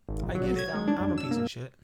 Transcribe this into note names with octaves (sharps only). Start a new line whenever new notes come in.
G#1
A#1
F#3
G#6
G#3
D4
F#2
E6
A#3